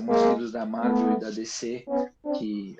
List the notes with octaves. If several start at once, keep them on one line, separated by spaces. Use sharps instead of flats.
G#3 A#3
A3 B3
B3 C#4
C4 D4